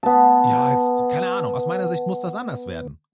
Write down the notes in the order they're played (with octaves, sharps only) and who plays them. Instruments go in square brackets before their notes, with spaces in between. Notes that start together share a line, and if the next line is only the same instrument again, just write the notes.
[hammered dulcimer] B3 A5